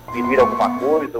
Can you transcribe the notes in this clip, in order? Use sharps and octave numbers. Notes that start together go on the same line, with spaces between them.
B3 C6
C6
A3 C#6
B3
C#4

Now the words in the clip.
pedir alguma coisa,